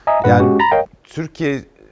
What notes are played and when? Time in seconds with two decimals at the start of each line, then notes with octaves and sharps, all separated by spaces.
0.07 D#5 E5 G#5 A#5 D#6
0.24 G2 A#2 B4 F#5
0.40 G#3 C#4 F#4 G4
0.60 A#5 B5 A6 A#6
0.71 A#4 C#5 D#5 F5 G5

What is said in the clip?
yani Türkiye